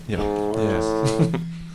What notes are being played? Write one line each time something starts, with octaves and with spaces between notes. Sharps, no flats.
G#2
A2